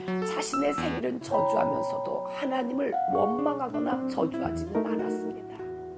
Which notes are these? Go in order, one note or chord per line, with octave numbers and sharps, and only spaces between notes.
F#3
A4
E6
E2
C#5 G5 A#5 B5
F5 F#5
G#4 C#6
C4
E2
A3 D#4 A#4